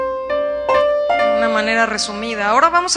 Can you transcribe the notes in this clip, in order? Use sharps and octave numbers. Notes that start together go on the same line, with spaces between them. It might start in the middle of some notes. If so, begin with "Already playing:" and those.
Already playing: C5
D5
C5
D5
F5
D5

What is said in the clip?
En una manera resumida. Ahora vamos